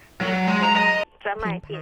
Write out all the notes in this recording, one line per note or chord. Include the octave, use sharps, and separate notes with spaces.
F#3
G#3
A#5
D#5